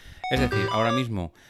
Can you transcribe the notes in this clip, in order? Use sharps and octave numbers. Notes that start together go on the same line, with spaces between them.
F#5
C2 B3
A2 G4 G6
B5 D6
C#5 D6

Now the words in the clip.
Es decir, ahora mismo